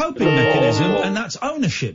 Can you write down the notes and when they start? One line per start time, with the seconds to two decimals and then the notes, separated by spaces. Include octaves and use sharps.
0.21 D#3 A4 A#4
0.74 D4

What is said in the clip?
coping mechanism, awful. and that's ownership.